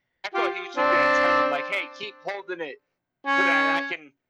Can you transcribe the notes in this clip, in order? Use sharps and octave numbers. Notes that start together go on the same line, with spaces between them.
F4 G4
C4 D4
C#4